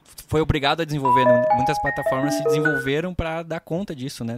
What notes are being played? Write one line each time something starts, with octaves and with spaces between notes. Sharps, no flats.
B5
D#5
G#5
A#6
E5
D4
A#4
F#6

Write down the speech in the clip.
foi obrigado a desenvolver. né? Muitas plataformas se desenvolveram para dar conta disso, né?